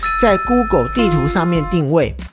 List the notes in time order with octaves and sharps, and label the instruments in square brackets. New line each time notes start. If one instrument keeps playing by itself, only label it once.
[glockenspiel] E6 A6 D#7
[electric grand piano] F4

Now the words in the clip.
在 Google 地图上面定位。